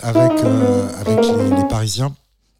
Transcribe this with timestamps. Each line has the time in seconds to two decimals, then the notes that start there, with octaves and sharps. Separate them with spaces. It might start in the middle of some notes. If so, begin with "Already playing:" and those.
0.15 E4
0.30 D#4
0.45 C4
0.60 B3
1.06 A3
1.17 A#3
1.29 A#3
1.39 C4
1.51 C#4